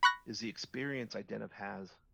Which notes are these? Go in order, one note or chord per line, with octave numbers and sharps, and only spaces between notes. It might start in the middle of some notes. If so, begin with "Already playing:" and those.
B5 C#6 F#6 A#6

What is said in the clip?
is the experience Identiv has